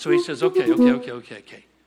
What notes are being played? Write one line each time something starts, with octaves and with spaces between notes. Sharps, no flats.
F4
F#4
F#4
E4
B3